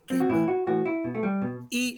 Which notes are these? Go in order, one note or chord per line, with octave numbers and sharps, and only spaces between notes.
C4
F#4
A2 E3 E4
F#4
A2 E3 F#4
E4
B2
A3
G3
B2